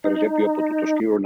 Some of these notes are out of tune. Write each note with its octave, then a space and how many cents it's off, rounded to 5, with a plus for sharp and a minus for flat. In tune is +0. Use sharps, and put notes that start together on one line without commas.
D#4 -15